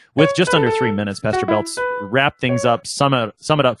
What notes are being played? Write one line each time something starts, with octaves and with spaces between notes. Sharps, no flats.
C#5
B4
A4
A4
F#4
E4
B4
C#5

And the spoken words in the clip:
With just under three minutes, Pastor Beltz, wrap things up, sum it, sum it up